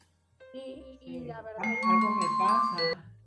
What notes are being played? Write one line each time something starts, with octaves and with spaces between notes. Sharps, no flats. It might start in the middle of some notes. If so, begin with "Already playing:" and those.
A3
C#6
C6
C6
D6
B4